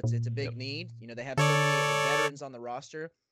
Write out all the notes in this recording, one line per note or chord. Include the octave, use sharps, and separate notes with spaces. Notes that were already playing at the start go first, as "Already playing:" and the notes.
A#2
D3 A4 C#5 D5